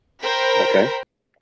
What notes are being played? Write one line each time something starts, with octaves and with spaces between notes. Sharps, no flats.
A#4 C5 G5 B5